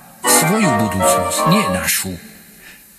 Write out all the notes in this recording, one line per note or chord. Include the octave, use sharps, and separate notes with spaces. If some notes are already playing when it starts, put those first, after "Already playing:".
G#3 B3 D4 F#4 B5
F5
G5
E5
A#3 D#4 F#4 D#5
F#3 A#3 D#4 E5
D5
D5
A3 C4 D#4 D5
C#5
D5
C#5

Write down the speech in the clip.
svoju budúcnosť, nie našu.